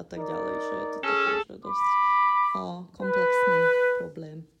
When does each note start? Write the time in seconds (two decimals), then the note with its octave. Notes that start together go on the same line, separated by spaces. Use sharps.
0.18 D#4 A#4 D5
1.05 C#4 G#4 A4
1.65 B5 D6
3.01 B4